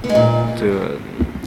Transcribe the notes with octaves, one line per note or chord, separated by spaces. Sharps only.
B3
G#3
A#2